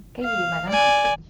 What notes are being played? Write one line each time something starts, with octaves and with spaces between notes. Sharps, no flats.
F5
D5 G#5